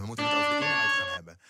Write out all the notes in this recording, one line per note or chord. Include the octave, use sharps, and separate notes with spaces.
D4
C#5